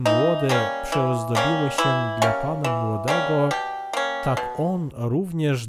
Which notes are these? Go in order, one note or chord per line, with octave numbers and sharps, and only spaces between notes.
E3 D#4
G3 A#3 C#4
E3
G3 A#3 C#4
E3 E4
G3 A#3 C#4
E3
G3 A#3 C#4
B2 G4
A#3 C#4
B2